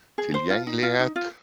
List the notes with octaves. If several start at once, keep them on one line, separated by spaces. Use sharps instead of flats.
G#4
C5
F4
D#4
F4
D#4
F4